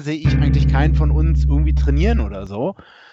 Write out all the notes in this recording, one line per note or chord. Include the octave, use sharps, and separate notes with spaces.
C2 D3 F#3 C4